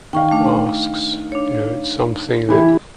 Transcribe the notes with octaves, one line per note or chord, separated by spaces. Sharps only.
D#3 F5 G5 C#6
A3 D4
D4 C#5
E3 E4 G4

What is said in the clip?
asks. You know, it's something that